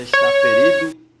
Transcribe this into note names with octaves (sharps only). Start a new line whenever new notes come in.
C#5